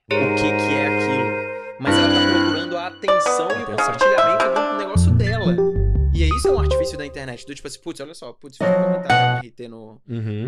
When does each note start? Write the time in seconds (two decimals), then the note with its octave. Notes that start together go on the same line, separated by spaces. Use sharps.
0.11 G#2 G4 G#4 A#4 C5 C#5 A#5 D#7
1.87 G2 C4 E4 F#6
3.08 D5
3.26 B3
3.50 C#5
3.78 C#3
4.01 C5
4.18 E5
4.40 C3
4.56 D4
4.95 F2
5.10 A#2
5.27 A6
5.46 F3
5.58 G4
5.76 G1
5.95 C#2
6.15 D2
6.31 D#6
6.45 G4
6.57 D2
6.71 C5
8.60 F3 F#3 D#5
9.10 B2 F#5